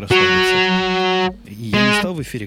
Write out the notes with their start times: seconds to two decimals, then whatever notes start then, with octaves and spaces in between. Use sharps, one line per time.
0.11 F#3
1.74 G#3